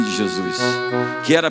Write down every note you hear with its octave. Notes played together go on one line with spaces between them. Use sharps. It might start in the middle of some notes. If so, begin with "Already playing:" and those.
Already playing: F#4
B2 F#4
B2 D#4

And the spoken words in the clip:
de Jesus, que era